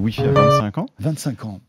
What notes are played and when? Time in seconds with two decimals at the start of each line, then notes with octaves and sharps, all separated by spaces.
0.18 C#3
0.36 D5